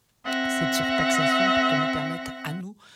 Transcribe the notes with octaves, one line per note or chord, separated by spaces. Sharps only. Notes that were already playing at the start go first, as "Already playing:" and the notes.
C4 E5 F#5 A#6